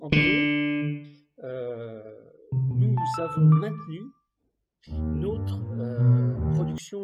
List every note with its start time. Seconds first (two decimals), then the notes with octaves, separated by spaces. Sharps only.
0.12 D3
2.52 C3
2.71 B2
2.97 A5
3.14 E6
3.37 D#3
3.52 D6
4.89 D#2
5.27 G2
5.58 A#2
5.96 B2
6.35 D#2